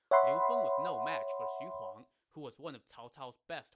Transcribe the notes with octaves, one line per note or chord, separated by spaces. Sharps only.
C#5 E5 F#5 B5 C6